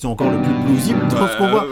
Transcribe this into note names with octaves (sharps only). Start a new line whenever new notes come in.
G2 C3 D#3 F#3 B3 D4
B2
A#2
G2 B2 D#3 F#3 B3 D4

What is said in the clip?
sont encore le plus plausible dans Bah, ce qu'on voit.